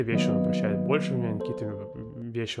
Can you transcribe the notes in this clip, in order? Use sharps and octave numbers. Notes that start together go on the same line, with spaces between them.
D#3 F#3 A#3 B3 B4 D#5
A4 C5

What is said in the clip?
вещи он обращает больше внимания, на какие-то вещи